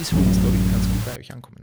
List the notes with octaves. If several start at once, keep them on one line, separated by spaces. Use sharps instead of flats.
A1 F#2